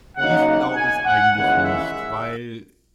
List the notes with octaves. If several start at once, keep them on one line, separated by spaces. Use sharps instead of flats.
C#3 F#3 A#3 D#4 F#5
F#5
G#5
F#5
D#2 C#3 E3 G#3 F#5
E5